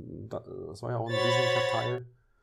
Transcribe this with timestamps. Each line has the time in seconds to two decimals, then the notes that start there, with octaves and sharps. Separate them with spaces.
1.11 F#4 C5 C#5 B5 A6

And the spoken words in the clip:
das war ja auch ein wesentlicher Teil,